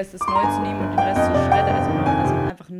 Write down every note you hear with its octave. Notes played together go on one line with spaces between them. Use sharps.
D6
C6
A#5
G1 G#5
G1
G1
G1 G5
F2 D#5
C3 D5
F2 G5
G1
D#3
F2 G#5
C3